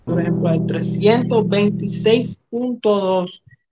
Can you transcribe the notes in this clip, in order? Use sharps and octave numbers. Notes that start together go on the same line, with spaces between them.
B2 E3 G3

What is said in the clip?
Por ejemplo, el 326.2